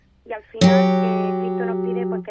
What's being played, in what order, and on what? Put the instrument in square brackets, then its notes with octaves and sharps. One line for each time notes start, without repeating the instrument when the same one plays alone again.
[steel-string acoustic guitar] F#3 G4